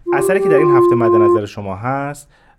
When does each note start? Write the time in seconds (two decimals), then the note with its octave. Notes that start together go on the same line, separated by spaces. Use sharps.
0.06 F4
0.16 G4
0.36 G4
0.58 F4
0.99 F4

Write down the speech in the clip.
اثری که در این هفته مد نظر شما هست